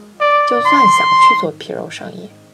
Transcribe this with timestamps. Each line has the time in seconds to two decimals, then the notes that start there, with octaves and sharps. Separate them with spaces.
0.21 D5
0.66 C6